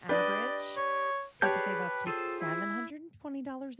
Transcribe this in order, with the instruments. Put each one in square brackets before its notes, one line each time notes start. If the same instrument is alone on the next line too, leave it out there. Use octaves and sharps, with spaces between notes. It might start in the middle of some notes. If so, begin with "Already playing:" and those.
[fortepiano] D4 B4 [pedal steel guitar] G4 D#5 [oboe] D5
[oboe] C#5
[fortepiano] G4 C#5 A5 [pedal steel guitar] G#4 D5 G6 [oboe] B4
[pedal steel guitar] F4 G#4 C5 [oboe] A4
[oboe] E4